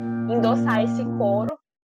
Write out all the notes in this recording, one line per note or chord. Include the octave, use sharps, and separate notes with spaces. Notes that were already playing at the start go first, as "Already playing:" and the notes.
Already playing: A#2 G5
A#2
A#2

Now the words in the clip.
endossar esse coro.